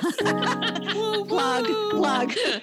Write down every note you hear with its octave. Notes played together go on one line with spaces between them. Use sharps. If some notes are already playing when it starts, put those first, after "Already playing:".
C#3 F#3 B3 D#4 G#4
G#3 D#4 F#4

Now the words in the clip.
Woo, plug, woo. plug.